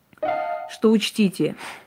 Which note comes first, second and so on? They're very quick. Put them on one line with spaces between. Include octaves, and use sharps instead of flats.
D#5 F#5 F5 A5